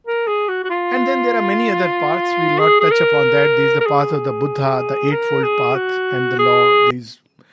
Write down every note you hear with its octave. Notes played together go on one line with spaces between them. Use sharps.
A#4
G#4
F#4
F#4
F4
G#4
G#4
A#4
A#4
G#4
A#4
G#4
F#4
G#4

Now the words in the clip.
And then there are many other paths. We'll not touch upon that. There is the path of the Buddha, the Eightfold Path, and the law. These,